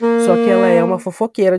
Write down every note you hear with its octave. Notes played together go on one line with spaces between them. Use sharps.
A#3